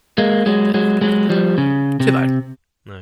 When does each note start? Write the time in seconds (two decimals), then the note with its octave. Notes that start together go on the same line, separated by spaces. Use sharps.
0.18 G#3 A#3
0.46 F#3 G#3
0.74 F#3 G#3
1.01 F#3 G#3
1.30 F3 G3
1.58 C#3
2.00 C3